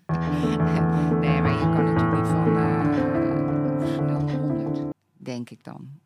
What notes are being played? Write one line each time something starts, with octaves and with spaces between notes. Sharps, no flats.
E2
D3
A3
E2
E2
D3
A3
E2
A2
E3
A3
A2
A2
E3
A3
A2
D3
C4
E4
D3
D3
C4
E4
D3
D3
C4
E4
D3